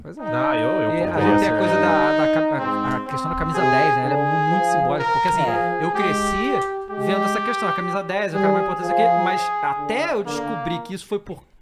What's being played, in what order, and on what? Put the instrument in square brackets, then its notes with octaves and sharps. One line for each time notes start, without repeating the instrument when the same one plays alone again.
[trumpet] D#4
[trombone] G#2 [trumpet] D#4
[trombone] G2 [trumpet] D#4
[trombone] G#2 [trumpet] C4
[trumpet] C4
[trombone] C3 [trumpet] G#4
[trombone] D3 [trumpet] G#4
[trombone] F3
[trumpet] A#4
[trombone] F3 [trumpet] G#4
[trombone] G#3 [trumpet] G4
[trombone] G#3 [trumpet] G4
[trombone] G3 [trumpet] G#4
[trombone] F3 [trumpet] G#4
[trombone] D3
[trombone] D3 [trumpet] A#3